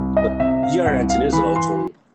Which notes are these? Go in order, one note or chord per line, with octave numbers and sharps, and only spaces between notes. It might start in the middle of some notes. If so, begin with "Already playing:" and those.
Already playing: C2
D#5
C3 E5
F5
C2 F#5
F5
E3 B5
C6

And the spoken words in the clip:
对，一二年成立的时候，从